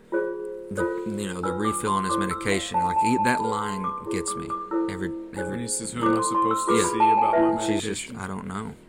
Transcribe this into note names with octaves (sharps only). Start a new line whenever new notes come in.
F4 G#4 C5
F4 A4 C5
D4 F4 B4 E6
D6
C6
E4 A4 C5 D6
E6
F5
D4 A4 C5 A5
A5
A5
D4 G#4 B4 B5
C6
D6
E4 G#4 C5
D6
D6
E4 A4 C5 E6
D4 G#4 C5
E4 A4 C5 D6
C6
C6
E6
F4 G#4 B4 D6
B5
A5
G#5
E4 B4 E5